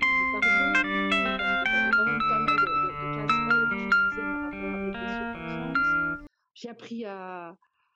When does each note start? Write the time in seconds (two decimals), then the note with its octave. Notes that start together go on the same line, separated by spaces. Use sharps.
0.02 C4 C6
0.42 G3 F5
0.75 C5
0.84 G3 D5
1.12 E5
1.25 C4
1.39 F5
1.66 A3 G5
1.93 F6
2.07 D3
2.20 E6
2.48 D4 E6
2.58 F6
2.67 E6
2.90 D3
3.29 A#3 E6
3.50 F6
3.71 G3
3.92 F6
4.12 D4
4.53 G3
4.94 A#3
5.35 E3
5.75 D4 F6